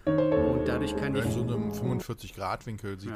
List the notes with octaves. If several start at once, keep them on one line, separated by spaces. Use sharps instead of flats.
D#3 C#5
C5
D#2 A4 C#5
G#3
G#3
A1
G#3
F#3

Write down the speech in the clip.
Und dadurch kann Ja, die in so einem 45-Grad-Winkel sieht Ja.